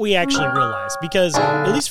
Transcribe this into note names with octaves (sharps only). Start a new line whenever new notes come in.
C#4
C#5 G5 F6
D#6
B1 D3 D4 G#4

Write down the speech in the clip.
we actually realize. Because, at least